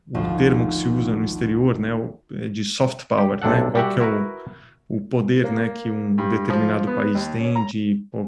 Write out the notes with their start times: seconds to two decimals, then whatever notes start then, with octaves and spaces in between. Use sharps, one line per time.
0.15 G#1 D2 F3 F5
3.18 G4
3.42 B1 C3 D4 A4 F#5
3.75 G3 F#4 G4 E5 F#5
4.00 E4 F#4 A#4 B4
5.44 A#3
6.18 G2
6.50 F3
6.87 B3
7.15 D#2
7.40 C#4
7.55 A#5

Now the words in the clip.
o termo que se usa no exterior, né, é de soft power, né, qual que é o, o poder, né, que um determinado país tem de